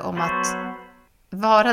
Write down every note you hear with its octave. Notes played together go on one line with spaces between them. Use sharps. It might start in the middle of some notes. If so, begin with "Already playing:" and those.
F#3 B3 F#4 A4 C5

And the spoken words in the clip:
om att vara